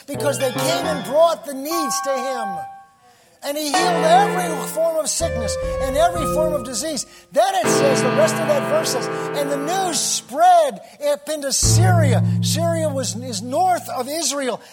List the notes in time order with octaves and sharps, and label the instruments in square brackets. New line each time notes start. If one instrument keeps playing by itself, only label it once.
[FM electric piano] B2 A3
F6 G6
G#5 D6 G#6 A6
C#3 C4 C#4 F4 G4 A#4
B4 F5 G#5 F#6
F2 D4 F4 F#4 G#6 A6
[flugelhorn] G5 [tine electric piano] C#6
[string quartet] F3 D4 F4 [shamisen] F#4 [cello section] A4 B4
[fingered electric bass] E2 D#3 [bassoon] C5 [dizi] D5
[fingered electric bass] E1 A#1 E2 [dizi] C#5
[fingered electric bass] G#1 C#2 A#2 [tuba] F3 [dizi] D#6
[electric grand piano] C3 D#3 E3 A3 E4
[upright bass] A2 F3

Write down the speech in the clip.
because they came and brought the needs to him and he healed every form of sickness and every form of disease. Then it says, the rest of that verse says, and the news spread up into Syria. Syria was is north of Israel.